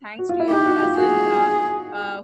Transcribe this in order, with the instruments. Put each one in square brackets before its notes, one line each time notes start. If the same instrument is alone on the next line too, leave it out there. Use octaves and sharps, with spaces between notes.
[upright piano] F#4
F4
E4
[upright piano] D#4 [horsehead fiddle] G4
[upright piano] F#4
F4
[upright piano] F#4 [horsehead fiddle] G#4